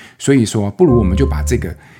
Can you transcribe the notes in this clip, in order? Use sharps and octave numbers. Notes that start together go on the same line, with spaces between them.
D2 C5